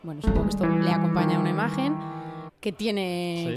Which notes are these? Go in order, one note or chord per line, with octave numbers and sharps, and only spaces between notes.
F#3 A3
G3 G#3
E3
E3
D#3